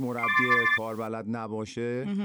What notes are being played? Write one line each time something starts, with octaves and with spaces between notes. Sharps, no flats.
C6 D6 A6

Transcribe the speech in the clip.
مربی کاربلد نباشه